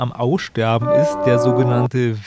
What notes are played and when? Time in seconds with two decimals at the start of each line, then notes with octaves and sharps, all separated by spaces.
0.81 D4
0.94 B4
1.10 G2
1.23 F#3
1.38 B3
1.59 G#5
1.70 A3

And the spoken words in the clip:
am Aussterben ist, der sogenannte